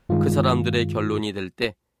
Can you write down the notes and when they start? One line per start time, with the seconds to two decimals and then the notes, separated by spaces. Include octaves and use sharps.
0.09 G2 D#3 G#3 F4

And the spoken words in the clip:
그 사람들의 결론이 될 때